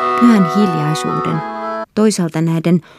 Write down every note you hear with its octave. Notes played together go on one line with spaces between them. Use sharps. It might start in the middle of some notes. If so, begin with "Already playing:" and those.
Already playing: B3 F#4 E5
F#5
E5
A5
B4
A4
A3 E4 G#4
G#4
A4